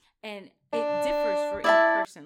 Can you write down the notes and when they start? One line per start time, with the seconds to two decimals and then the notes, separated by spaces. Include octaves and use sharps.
0.73 D4
1.64 E4 D5 E5 A5